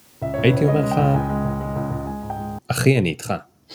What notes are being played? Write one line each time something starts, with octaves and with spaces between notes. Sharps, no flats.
C#2 E5
C#2 C#5
B4
C#2 C#5
G#3 D#5
G#3
G5
C#2
C#2 G#5
G#3
C#2
G#3
C#2
C#2
G#3 G#5
G#2
G5
G#3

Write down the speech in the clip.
הייתי אומר לך, אחי אני איתך.